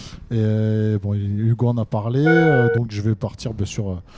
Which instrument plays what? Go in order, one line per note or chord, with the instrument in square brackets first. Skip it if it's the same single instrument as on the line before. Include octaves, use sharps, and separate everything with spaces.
[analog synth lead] A#4 [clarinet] F#5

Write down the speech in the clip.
Et euh, bon, Hugo en a parlé, euh, donc je vais partir bien sûr